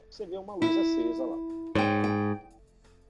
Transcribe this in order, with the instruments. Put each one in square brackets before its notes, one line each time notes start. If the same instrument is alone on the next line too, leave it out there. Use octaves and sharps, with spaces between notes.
[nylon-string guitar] E4
[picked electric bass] G#2 [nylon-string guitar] C#5 G5
[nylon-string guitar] G5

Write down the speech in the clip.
Você vê uma luz acesa lá.